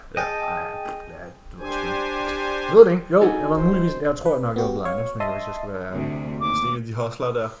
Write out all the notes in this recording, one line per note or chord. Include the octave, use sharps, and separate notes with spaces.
G#4 D#5 G5 A5
D4 G4 C5 G#5
D#4 F#4 A4 G#5
C5
B4
B3 F#4 G4
C#5 F5 C#6
D#5 E5 A5 C6 D#6
D2 C3
D#2 D6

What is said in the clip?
Ja. Ej, ja, det ved jeg sgu ikke. Jeg ved det ikke. Jo, jeg var muligvis... Jeg tror nok, jeg var blevet ejendomsmægler, hvis jeg skal være ærlig. Sådan en af de hustler der.